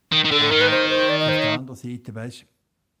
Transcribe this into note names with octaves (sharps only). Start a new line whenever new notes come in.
D#3
D#3
D3 A4
A4
D#3 A#4
B4
C5
C5
D5
D#5
C5
C#5